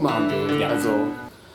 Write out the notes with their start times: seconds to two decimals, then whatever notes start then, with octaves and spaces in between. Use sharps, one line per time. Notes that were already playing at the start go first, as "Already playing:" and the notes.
Already playing: D4
0.08 E3
0.29 D3
0.49 D3
0.69 B2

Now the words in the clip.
machen will. Ja. Also,